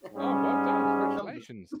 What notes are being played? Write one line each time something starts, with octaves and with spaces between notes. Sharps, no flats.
G#2 G3 C#4 G#4